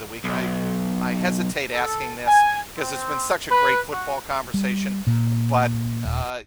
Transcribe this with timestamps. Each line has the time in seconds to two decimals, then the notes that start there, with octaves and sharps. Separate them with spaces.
0.24 B1
1.74 A4
2.27 G#5
2.78 C4
3.51 B4
3.92 F#4
4.54 G3
5.07 A#2
6.05 D#1